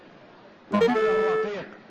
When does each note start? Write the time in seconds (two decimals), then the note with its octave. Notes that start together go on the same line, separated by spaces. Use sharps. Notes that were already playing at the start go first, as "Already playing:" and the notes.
0.73 G#3
0.81 A#4
0.88 B3
0.95 A4